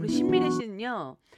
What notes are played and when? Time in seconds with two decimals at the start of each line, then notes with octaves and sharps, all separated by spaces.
0.08 B3 D4 E4
0.29 E3 F#4